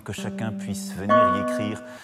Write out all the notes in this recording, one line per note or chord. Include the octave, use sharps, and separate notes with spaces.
G3
B3 D#5 C#6 D6 F#6